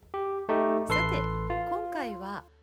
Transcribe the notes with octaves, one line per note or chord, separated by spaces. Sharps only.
G4
A3 D#4 G4 A4
A1 A4 B4 C6 C7
F4